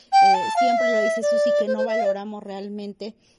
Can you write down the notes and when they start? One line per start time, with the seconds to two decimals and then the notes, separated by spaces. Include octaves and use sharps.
0.12 G5
0.34 A5
0.56 F5
0.78 E5
1.21 D5
1.66 C5
1.77 C5
1.87 E5
1.99 F5
2.04 D5